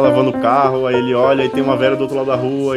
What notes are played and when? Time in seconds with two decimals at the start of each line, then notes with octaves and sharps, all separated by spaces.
0.04 D4
0.34 C4
0.64 G4
0.94 A#4
1.23 A#4
1.39 A4
1.53 C4
1.68 D4
1.83 D#4
2.32 D#4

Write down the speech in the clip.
lavando o carro, aí ele olha, aí tem uma velha do outro lado da rua,